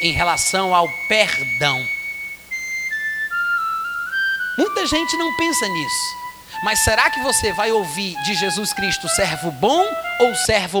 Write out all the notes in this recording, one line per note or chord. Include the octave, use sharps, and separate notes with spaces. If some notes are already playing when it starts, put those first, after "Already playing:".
Already playing: C#7
C7
C#7
C7
A6
F6
E6
F6
F#6
G6
F#6
D6
B5
A5
G#5
G#5
G#5
G5
E5
F5
F#5
E5
F5
F#5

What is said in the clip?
em relação ao perdão. Muita gente não pensa nisso. Mas será que você vai ouvir de Jesus Cristo servo bom ou servo